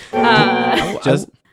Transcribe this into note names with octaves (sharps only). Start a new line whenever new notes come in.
B2 A3 A#3 G5